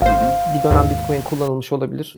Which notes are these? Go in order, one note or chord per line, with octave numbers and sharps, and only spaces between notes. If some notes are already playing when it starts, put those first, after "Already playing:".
G#1 C5 F5
D#2 G#2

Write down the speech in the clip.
hı. Bir dönem Bitcoin kullanılmış olabilir.